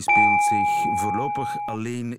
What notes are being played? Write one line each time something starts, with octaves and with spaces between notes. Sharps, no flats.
G#5 D7